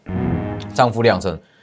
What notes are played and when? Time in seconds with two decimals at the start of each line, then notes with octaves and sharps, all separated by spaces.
0.09 F#2
0.16 B2
0.23 E2
0.30 G#2